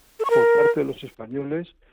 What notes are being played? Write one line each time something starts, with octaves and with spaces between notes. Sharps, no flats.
A4
C#6
A#4